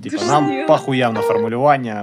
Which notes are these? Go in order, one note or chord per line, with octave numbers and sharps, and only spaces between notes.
F4
G4
A#4